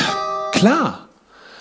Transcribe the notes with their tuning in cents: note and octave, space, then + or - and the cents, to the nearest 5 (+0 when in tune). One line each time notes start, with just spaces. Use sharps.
G4 +0 D#5 +15